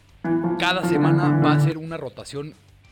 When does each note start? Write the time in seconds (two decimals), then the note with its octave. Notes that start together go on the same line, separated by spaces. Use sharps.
0.24 E3
0.44 F3
0.83 F3
0.95 D3
1.02 E3
1.22 D3
1.32 E3
1.42 D3